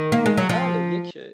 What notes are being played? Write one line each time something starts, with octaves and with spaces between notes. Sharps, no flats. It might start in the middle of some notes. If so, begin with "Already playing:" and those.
Already playing: D#3
A#3
G#3
F#3
F3